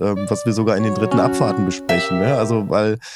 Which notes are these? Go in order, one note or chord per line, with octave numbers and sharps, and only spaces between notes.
D5
F#3 C#5
C#4 F#4
G4 A#4 E5 G5